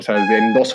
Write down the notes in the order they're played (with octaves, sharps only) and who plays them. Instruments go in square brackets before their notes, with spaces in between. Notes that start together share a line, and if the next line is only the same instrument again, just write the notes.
[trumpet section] G#5